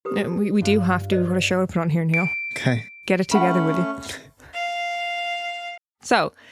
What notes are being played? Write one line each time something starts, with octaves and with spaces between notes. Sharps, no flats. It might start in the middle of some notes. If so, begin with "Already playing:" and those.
G4 B4 D#6
G2 F4 F#6
C5 D5 D#5
D7
A3 C#4 F#5 B5
F5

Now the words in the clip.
Uh, We we do have to. We've got a show to put on here, Neil. okay. Get it together, will you? so,